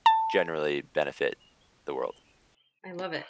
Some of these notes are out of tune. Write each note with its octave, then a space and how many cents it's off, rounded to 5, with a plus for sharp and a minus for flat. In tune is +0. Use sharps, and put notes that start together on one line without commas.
A5 +20